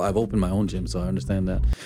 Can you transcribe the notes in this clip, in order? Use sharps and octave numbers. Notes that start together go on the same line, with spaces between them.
G3
A#1
G2
A1
C2
G2
F1
A#1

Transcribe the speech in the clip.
I've opened my own gym, so I understand that.